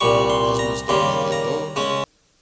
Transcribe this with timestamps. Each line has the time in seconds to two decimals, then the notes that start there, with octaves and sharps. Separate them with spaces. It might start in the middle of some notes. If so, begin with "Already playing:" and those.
0.01 C2 A#2 G3 C#6
0.30 C6
0.59 A#5
0.88 D#2 C#3 G3 A#3 C6
1.32 A#5
1.76 C#3 G#3 C#4